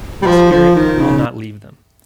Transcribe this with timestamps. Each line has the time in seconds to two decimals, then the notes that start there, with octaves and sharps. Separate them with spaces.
0.22 G3
0.27 F3
0.51 F3
0.76 D#3
1.00 C#3